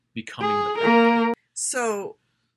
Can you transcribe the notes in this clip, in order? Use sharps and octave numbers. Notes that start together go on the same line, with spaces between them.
G#4
A#3 A#4